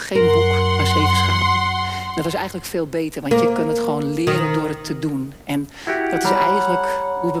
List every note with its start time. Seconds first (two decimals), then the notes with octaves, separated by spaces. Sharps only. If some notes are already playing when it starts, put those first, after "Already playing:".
0.15 F#2 A#4 F#5 C6
3.31 A#3
4.27 D#3
5.87 E4 F#4 G4 F#5
6.25 G3 C#5 A#5 B5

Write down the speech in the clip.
Geen boek, maar zeven schapen. En dat was eigenlijk veel beter, want je kunt het gewoon leren door het te doen. En dat is eigenlijk hoe het bij